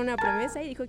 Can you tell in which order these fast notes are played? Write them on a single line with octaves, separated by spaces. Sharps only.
A5 A#4 G#5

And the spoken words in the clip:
una promesa y dijo